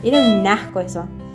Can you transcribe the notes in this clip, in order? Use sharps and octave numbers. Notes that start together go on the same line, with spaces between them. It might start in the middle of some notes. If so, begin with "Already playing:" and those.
E5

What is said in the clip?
Era un asco eso.